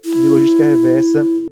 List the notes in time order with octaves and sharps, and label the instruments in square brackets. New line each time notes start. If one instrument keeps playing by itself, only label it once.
[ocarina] E4